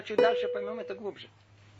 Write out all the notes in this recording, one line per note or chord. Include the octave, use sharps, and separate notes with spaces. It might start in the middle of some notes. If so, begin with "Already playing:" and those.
B4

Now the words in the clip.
чуть дальше, поймем это глубже.